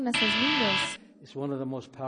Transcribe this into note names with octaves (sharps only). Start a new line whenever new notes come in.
D4 E4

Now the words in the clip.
nessas línguas